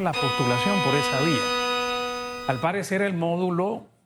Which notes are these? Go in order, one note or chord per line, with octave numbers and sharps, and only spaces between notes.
B3 D#6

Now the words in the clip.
la postulación por esa vía. Al parecer el módulo